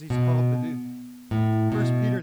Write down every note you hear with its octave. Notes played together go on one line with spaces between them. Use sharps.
B2
A2
B2